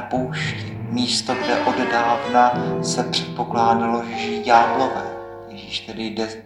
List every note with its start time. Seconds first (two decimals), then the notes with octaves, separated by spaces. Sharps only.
0.17 D#3
0.41 G#2 B2 G3 A3
0.75 A#2 A3
1.28 B2
1.42 D4
1.55 G2
1.82 A#3
1.99 C#3
2.24 B4
2.52 B2 E3 F3 G3
3.52 A#2 F#3 F#4 G4 A#4
4.12 G#4 G5
4.54 F4 A#4 C#5 F#5 G5 A5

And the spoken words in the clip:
poušti, místo, kde odedávna se předpokládalo, že žijí ďáblové. Ježíš tedy jde,